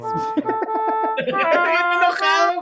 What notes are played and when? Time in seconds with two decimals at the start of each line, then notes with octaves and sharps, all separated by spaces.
0.02 A4
0.45 A4
0.67 A4
1.33 G4
1.44 E4
1.54 F4
1.66 E4
1.76 F4
2.20 G4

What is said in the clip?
mames. Bien enojado,